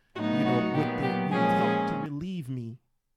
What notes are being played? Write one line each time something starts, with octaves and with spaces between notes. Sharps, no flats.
A2 F#3 B3 D#4 F#4
F#4
A#2 F#3 B3 G4
G4
A#2 F3 G#3 C#4 G#4
G#4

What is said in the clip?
you know, with the, you know, to help to relieve me